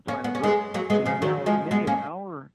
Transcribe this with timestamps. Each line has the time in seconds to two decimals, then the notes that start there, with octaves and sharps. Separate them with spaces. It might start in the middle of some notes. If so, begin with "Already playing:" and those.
0.08 A#3 C#4
0.24 B3
0.35 C#4
0.43 G#3 B3
0.74 F#3 A#3
0.90 G#3 B3
1.06 C#3 F3
1.22 D#3 F#3
1.46 F3 G#3
1.71 G#3 B3
1.87 A#3 C#4